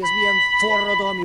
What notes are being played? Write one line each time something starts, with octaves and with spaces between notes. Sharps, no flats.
B5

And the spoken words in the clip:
ez milyen forradalmi